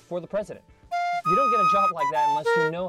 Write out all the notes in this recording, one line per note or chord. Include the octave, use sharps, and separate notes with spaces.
F5
D#6
B5
A5
A#4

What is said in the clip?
for the president. You don't get a job like that unless you know